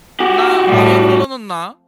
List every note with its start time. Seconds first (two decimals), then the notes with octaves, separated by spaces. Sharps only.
0.20 F#4 G4
0.67 A2 G3